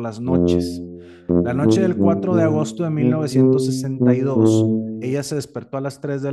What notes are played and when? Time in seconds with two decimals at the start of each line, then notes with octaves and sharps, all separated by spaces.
0.27 F2
1.29 F2
1.63 A2
1.97 G2
2.30 A2
2.99 B2
3.33 C3
4.00 B2
4.35 A2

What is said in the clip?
las noches. La noche del 4 de agosto de 1962, ella se despertó a las 3 de